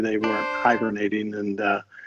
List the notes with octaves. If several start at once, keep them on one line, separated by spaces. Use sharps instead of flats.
D4 C5